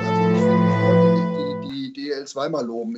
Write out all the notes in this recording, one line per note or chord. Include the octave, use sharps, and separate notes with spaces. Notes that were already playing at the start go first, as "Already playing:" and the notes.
Already playing: A2 F3 A4
B4